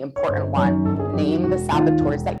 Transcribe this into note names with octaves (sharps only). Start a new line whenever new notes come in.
C#5
G1 C5
F#2 D#3 C#5
G1 A4
G#4
F#2 D#3 G4
F#4
E1 F#4
D#2 D#3 F4
E1